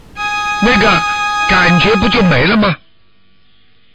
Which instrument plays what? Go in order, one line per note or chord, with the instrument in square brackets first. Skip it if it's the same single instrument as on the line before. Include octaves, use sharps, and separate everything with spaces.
[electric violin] G#5 D#6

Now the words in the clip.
那个感觉不就没了吗？